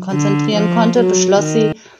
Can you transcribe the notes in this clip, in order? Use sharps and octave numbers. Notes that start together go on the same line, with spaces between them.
D3
F3
F#3
D#3